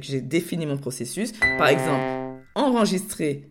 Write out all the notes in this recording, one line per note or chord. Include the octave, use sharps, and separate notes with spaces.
C3 B6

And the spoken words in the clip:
que j'ai défini mon processus, par exemple, enregistrer